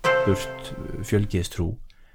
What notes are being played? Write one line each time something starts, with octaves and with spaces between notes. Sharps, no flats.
C3 C4 A4 C5 F5